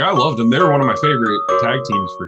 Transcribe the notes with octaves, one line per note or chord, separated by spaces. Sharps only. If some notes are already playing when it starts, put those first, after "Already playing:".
Already playing: A#4 C#5
C#6
F#4 A#4 C#5 C#6
D6
E6
D#6
F#4 A#4 C#5 D6
C#6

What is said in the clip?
I loved them. They're one of my favorite tag teams for